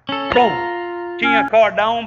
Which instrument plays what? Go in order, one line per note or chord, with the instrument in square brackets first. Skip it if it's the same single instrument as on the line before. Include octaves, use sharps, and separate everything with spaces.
[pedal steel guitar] C#4 A4
F4 A#5
[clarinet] C#4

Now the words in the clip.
Pum! Tinha cordão